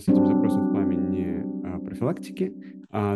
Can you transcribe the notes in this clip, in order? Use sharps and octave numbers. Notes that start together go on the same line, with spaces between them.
F#3 G3 C4 D4